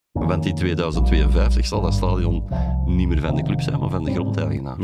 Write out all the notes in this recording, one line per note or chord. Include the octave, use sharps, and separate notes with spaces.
F2 D#3 A#3 C#4
A#1 A#2 G3
G#1 G2 G3
C2 C3 F3
F1 F2 C3 D#3
G#2 G3 C4